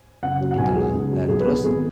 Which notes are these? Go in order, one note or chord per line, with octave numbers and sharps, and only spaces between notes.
F#1 F#5
F#3
F#5
B1 G#5
G#3 G#4
C#2
F#3
B1 G#4
B4
B3 G#4
G#1 G#4